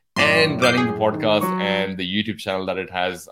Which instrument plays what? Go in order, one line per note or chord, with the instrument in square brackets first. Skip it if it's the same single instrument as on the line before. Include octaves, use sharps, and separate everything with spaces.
[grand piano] F#2 A2 [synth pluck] D5 C6
[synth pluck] D6 G6 C7
G#4
[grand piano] D#3
F#3 C#6